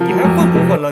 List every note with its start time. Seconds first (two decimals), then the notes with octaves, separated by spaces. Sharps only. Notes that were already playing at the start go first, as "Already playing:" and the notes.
Already playing: F3 A#4
0.09 F#3
0.25 F2
0.40 F2
0.55 C3